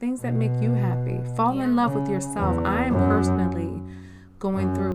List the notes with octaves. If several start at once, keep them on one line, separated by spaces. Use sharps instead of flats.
B2
C#3
E2
F#2
F#2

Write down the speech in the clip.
things that make you happy. Fall yeah. in love with yourself. I am personally going through